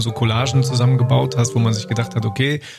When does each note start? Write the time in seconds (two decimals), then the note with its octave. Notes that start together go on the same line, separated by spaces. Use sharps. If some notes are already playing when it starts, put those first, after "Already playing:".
0.09 A4 D5 G5
0.24 G2 D#4
0.34 G2
0.39 A2 A4 D5 G5
0.53 C3 A#4
0.69 D#5 A5 C6
0.84 A#4
1.00 D#5 A5 C6
1.15 G4
1.30 A#4 D5
1.44 D3 G4
1.60 F#3 A#4 D5
1.75 C5
1.90 G5 C6
2.06 C5
2.21 G5 C6